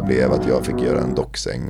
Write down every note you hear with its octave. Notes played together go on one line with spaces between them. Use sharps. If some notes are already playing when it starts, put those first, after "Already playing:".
Already playing: G2 G3
B1
B2